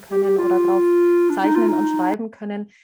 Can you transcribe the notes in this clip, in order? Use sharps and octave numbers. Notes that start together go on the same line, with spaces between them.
G4
G4
F4
D4
D#4
F4
D#4